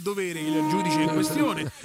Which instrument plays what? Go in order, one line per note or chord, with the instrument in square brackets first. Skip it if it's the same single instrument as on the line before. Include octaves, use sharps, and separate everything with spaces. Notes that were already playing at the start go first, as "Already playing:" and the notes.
[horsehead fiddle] D#4